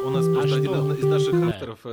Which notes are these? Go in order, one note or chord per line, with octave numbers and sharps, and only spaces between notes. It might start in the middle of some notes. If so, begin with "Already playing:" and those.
Already playing: G4
E3
D3
D3
D3 G4
E3 F4